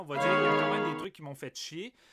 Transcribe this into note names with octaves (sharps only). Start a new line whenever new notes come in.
D#3 G#3 B3 C#5 F5 B5